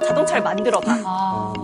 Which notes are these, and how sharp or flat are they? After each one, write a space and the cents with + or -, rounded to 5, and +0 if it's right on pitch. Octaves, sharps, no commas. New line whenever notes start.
F4 +10 G#4 +0 D#5 +0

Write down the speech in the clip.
자동차를 만들어 봐.